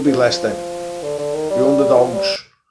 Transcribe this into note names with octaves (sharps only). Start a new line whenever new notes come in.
F3
D3
D3
D#3
G3
F3
G3